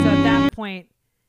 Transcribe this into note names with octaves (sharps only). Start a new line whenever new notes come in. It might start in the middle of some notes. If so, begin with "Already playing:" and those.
Already playing: G2 E3 B3 C#4 D4